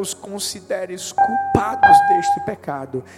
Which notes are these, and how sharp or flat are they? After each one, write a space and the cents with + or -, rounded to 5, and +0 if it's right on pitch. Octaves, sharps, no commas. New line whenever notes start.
G5 +10
G5 +45